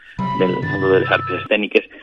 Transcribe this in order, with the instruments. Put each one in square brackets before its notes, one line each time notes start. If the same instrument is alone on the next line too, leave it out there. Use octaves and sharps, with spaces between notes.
[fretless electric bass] C3 F#3 G3 [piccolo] B5
[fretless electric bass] C#3 F#3
[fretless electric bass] G2 C3 D#3 [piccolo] A6
[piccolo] E6